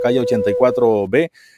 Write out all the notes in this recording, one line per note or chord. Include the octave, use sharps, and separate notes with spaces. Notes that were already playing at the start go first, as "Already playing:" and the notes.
Already playing: B4